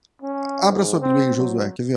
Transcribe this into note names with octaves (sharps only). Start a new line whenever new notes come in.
C#4
G#2
C4
F#3